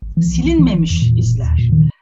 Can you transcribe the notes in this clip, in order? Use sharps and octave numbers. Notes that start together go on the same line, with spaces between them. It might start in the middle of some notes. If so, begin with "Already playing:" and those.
G#1
E3
B1
B1
E3
D#1
F2
A#2
D#1
D#2
A#2
D#3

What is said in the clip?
silinmemiş izler.